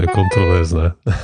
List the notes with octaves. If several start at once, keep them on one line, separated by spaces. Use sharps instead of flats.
F#4
G#5
A5
B4